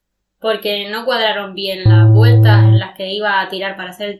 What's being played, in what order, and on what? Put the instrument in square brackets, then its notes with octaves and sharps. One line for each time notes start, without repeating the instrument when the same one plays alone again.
[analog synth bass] A2